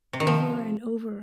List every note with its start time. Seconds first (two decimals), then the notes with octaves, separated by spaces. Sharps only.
0.13 C3
0.20 D#3
0.27 F3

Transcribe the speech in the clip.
over and over.